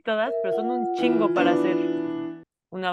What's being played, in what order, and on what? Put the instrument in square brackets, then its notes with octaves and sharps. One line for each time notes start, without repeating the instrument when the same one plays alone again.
[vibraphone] A#4 E5
F4 F#5
[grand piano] E3 [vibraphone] F4
[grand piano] E3 B3 D4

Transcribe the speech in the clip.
todas, pero son un chingo para hacer una